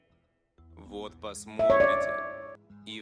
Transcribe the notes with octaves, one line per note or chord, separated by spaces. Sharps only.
E5
C#5
D5